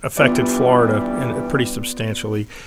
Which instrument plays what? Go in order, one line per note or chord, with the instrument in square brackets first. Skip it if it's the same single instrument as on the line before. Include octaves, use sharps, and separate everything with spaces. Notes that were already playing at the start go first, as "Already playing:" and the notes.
[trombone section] G2 E3 G3 [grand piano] B3 F4 D5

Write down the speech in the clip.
affected Florida in, pretty substantially,